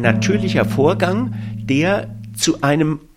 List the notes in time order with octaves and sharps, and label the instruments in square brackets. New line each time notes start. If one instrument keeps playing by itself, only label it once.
[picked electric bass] A2 F#3 G3 A3